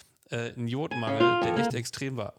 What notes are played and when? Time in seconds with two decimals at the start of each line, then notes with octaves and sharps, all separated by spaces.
0.91 G#5
1.07 C#3
1.20 F4
1.41 F2
1.56 A#3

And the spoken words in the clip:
äh, einen Jodmangel, der echt extrem war.